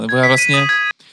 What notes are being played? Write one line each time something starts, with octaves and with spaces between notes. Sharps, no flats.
G#6
B6
D#7
D#6
G#6